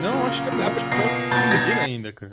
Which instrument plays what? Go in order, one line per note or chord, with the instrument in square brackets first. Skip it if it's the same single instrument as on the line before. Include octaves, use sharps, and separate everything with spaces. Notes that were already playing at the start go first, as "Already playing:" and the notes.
Already playing: [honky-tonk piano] C#3 F#3
A#2
A#2
B2 A#6 C7
B2 G6 A6
G#6 A#6
C7